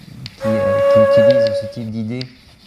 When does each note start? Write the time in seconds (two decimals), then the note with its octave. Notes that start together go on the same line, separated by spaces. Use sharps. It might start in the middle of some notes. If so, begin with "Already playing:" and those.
0.41 C#5